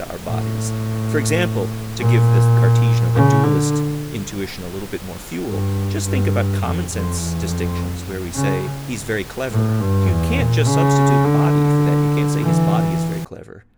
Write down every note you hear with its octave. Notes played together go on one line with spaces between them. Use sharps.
A2
A#2
C#3
D3
G2
G2
F2
F2
E2
F2
C#3
A2
G2
E2
A#2
C#3
D3
E3